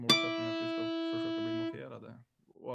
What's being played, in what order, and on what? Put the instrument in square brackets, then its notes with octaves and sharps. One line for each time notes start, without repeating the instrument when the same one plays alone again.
[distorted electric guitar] E4 [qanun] D6